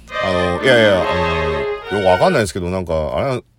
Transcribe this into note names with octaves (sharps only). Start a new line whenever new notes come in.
C5 D5 D#5
A3 D4 D#4 A4
G#4 C5 C#5 D#5 E5 A5
G#4
A#4 F#5